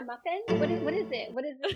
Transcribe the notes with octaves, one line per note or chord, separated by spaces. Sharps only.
A2 F#3 A3 E4 A4